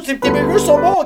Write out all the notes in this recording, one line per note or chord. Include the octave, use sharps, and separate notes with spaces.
D2 D3 G3 B3 B4
D5
B4